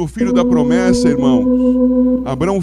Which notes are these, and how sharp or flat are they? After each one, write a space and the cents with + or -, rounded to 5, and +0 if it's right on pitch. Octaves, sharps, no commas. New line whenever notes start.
B3 -15
B3 +35